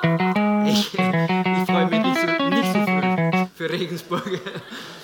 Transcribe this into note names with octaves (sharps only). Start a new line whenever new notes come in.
E3
F#3
G#3
F#3
E3
F#3
F#3
F#3
A3
C4
E4
E4
C#4
C#4
F#3
G#3
F#3
F#3
E3
F#3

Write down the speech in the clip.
Ich, ich freue mich nicht so, nicht so früh für Regensburg.